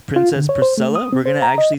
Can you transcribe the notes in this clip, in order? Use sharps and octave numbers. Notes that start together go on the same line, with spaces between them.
F4
D3
C#5
C5
A3
D#6
C4
C5
A#5
D#5